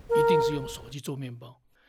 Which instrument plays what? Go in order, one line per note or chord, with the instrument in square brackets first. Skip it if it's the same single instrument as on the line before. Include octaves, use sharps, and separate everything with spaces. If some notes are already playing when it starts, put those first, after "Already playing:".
[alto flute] A#4